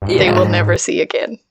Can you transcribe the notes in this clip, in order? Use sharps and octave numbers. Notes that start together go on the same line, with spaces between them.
G2
G#2
A#2
D3
G#2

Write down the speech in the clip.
they will never see again.